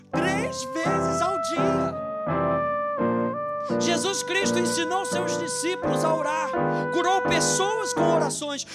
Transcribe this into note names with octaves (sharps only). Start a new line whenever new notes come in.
F2 C3 E3 G3 C4 C5
F2 C3 E3 G3 C4 E5
F2 C3 E3 G3 C4 E5
D#5
F2 C3 E3 G3 C4 D5
A#2 F3 A#3 D4 C5
D5
A#2 F3 A#3 D4 B4
A#2 F3 A#3 D4
A#2 F3 A#3 D4
D#3 G#3 B3 D4 F4 C5
D#3 G#3 B3 D4 F4 B4
D#3 G#3 B3 D4 F4
D#3 G#3 B3 D4 F4 A#4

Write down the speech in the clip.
três vezes ao dia. Jesus Cristo ensinou seus discípulos a orar, curou pessoas com orações,